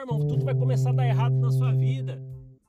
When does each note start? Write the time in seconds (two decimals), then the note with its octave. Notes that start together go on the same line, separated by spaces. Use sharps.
0.11 D3
0.32 C3